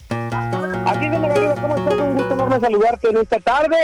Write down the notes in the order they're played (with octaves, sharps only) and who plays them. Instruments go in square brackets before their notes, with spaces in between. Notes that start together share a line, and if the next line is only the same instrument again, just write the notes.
[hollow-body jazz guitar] A#2
A#2
F#3
A#2
A#2
F#3
A#2 G#4
A#2
F#3
G#4
A#2
F#3 B4
A#2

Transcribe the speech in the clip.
Así viene Gabriela, ¿cómo estás? Un gusto enorme saludarte en esta tarde.